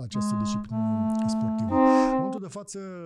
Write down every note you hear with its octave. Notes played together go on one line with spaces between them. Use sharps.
G#3
A3
C4 D#4